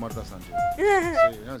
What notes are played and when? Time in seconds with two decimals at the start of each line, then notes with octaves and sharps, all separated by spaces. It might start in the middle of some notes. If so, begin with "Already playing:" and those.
0.54 F5
1.16 E5